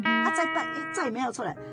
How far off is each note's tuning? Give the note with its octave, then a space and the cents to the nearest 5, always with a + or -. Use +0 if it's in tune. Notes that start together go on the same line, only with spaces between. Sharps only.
E4 -45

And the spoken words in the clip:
啊，再拜，哎，再也没有出来。